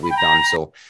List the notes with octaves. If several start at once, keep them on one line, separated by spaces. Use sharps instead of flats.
B5
G5
A#5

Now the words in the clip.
we've done. So